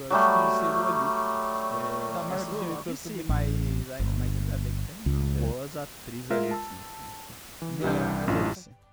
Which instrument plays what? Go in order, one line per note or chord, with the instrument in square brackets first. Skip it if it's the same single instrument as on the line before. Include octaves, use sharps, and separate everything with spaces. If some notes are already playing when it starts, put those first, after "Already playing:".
[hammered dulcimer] F#3 G3 A3
[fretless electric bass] A1
G1
C#2
[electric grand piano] G#3 F4 A#4 E5
A5 E6
E3
C2 E3 G3 D4 G6
A1 F#2 D4 E4 F4